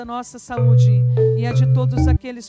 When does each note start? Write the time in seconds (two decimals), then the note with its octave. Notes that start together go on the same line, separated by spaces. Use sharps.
0.57 B2
1.17 A4
1.51 C3
1.97 D#2